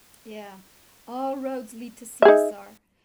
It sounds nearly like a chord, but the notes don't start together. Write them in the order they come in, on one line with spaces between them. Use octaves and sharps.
E5 G#4 D#4